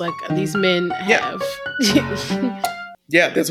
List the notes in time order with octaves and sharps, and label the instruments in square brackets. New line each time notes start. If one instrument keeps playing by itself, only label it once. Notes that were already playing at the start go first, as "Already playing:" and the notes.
[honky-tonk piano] C#6
D#3
F6
F#5
D6
C#5
F#6
F#1
G3
F5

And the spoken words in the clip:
like these men have. Yeah, there's